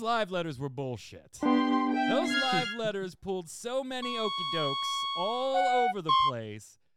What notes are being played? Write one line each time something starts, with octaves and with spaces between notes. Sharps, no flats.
B3 D4 G4 C6
E5 G5
F6 G#6 C7
C#6
F#5
C6 C#6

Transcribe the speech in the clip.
live letters were bullshit. Those live letters pulled so many okey dokes all over the place